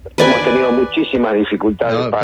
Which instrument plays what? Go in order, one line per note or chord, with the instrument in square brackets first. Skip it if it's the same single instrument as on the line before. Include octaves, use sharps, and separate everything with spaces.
[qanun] B4 D5 G#5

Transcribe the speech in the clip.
hemos tenido muchísimas dificultades para...